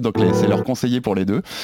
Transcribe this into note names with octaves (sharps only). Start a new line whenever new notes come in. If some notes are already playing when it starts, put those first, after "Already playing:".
A2 F#3 A4
B4
A#4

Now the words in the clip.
Donc c'est leur conseiller pour les deux.